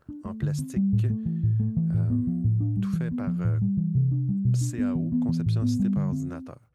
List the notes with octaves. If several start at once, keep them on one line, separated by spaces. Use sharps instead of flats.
D4
A3
D3
C4
G3
A2
A3
E3
A2
A3
E3
A2
B3
F3
A2
D4
G3
E3
B3
F3
A2
G3
E3
C3
D4
G3
B2
D4
B3
E3
B3
E3
A2
B3
G3
D3
C4